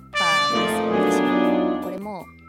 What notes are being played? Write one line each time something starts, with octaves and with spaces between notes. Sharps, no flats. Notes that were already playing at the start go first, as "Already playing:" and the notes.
D5
F2 A#2 F3 A3 D#4
F#3 B3 D4 G#4
D#4 F4 D5